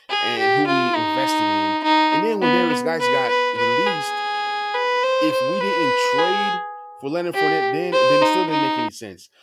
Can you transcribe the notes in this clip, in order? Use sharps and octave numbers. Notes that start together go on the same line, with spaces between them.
G#4
G4
F4
D#4
D#4
B3
B4
B4
B4
G#4
B4
C5
C5
B4
G#4
G4
C5
D#4
D#4